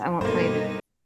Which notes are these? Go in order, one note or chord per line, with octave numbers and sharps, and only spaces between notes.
G2 B2 A#3 B3 D#4 A4 C5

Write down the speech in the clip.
I won't tell you the,